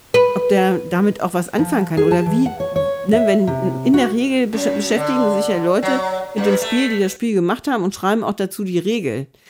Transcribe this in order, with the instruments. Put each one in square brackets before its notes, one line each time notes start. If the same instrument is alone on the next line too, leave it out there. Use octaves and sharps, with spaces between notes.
[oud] B4
[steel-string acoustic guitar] F3
G#4
A5
E3
F#5
C#5
C#5
E5
C3
F#4
[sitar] F#2
D3
F#3
G2
A3